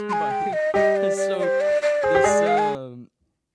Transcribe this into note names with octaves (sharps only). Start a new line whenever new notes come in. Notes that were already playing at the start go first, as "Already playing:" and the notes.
Already playing: G#3
C6
G#5
G5
D#5
G3 G4 D#5
D5
D5
D5
C5
D5
D5
G#4 C5
G4
G#3 G#4 D5 D#5
F5
G#5